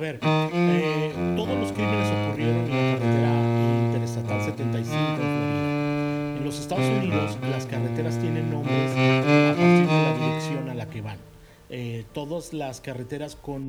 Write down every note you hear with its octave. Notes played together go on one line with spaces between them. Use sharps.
D#3
F3
D#3
F2
G2
G#2
A#2
C3
A#2
G#2
A#2
D#3
D3
C3
G#2
C3
A#2
C3
C3
D3
F3
D#3
D#3